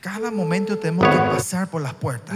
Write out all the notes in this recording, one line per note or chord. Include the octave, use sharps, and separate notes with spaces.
A4
G#1 B3 C#5